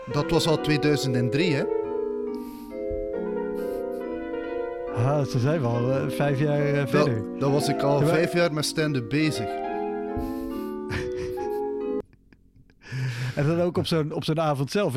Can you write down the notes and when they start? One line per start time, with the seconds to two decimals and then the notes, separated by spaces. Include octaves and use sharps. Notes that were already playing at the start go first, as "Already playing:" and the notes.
Already playing: C5
0.11 F#3 B3 E4 A#4
0.21 B4
0.32 A#4
0.42 B4
0.53 D4 F#4 A#4 D#5 F#5
0.97 E4 G#4 C5
1.40 E4 G#4 A4 C#5 F5
1.54 A#4
1.69 A4
1.84 B3 D#4 G#4
2.27 G3 A#3 D4
2.70 E4 G#4 C5 E5
3.13 F#3 A3 C#4 F4 G#4 A#4
3.26 B4
3.36 A#4
3.57 B3 D#4 G4 C5 F5
4.00 C#4 E4 A4 B4 D5 F5
4.11 B4
4.22 B4
4.33 A#4
4.43 F4 A#4 B4 C#5 F5
4.87 B3 D4 G4 B4
5.30 G#3 C4 D#4
5.74 B3 D#4 G4 C5
6.17 G#3 B3 D#4
6.60 G3 B3 D4 C#5
7.04 F#3 B3 D4 F4 A#4
7.47 A3 C#4 E4 G4 B4 F#5
7.61 F5
7.76 E5
7.90 D4 F#4 B4 D#5
8.33 A#3 C#4 E4
8.77 D4 F4 A#4
9.20 G3 A#3 D#4 G4 C5 D#5
9.35 F5
9.50 G5
9.64 G#3 B3 E4 G#4 G#5
10.07 C4 E4 A4 C#5
10.50 A3 D4 F#4
10.94 D#4 F#4 B4
11.37 A#3 C#4 F4 G#4 G#5
11.80 G#3 C4 D#4 G#4 B4